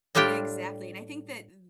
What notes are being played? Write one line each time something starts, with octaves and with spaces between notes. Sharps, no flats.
A2 G3 D4 F4 G4 G5